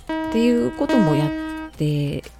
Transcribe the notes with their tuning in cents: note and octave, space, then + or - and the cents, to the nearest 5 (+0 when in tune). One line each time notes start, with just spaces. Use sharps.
D#4 +35
D#4 +20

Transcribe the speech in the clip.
っていうこともやって